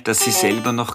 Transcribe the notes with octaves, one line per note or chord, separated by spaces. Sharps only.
G4
F#3
D4
D#6